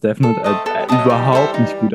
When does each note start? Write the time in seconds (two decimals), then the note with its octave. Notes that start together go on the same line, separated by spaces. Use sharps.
0.23 A4
0.44 A3 C4 D#5 A5 D#6
0.66 G3 B3 A4
0.77 G3 B3
0.88 G3 B3 D#5 A5 D#6
0.99 F#3 A3
1.10 E3 G3 D#4
1.33 A4 C5 E5
1.54 D#4